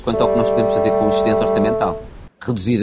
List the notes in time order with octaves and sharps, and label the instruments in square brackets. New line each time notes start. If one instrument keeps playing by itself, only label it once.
[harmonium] G3 [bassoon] A3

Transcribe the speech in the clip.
quanto ao que nós podemos fazer com o excedente orçamental. Reduzir